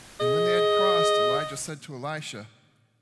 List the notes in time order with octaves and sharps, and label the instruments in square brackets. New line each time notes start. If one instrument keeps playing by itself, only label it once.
[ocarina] G#4 [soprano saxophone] D#5